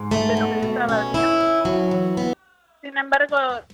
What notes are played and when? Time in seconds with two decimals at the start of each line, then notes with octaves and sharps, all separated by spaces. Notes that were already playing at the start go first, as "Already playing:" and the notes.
Already playing: G#2
0.11 A3
0.37 B2
0.63 B2
0.89 C#4
1.14 E4
1.41 C#4
1.65 F#3
1.91 E3
2.17 B3